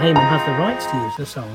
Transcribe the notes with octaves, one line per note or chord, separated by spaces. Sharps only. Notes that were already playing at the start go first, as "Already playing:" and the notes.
Already playing: F3 G#3 C4 D#4
A#5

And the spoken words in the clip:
Heyman have the rights to use the song?